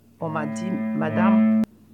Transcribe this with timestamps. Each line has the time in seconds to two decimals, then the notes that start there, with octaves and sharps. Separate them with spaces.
0.22 A2
1.05 A2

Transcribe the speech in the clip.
On m'a dit, Madame,